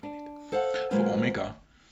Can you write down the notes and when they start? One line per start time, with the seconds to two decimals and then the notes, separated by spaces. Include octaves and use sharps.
0.03 D4
0.52 A4 C5 F5 F#5
0.91 A#2 F#3 G#3 B4 C5 F5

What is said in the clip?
mich nicht. Von Omega.